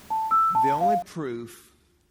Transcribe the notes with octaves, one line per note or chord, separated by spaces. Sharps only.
A5
E6
A5
F5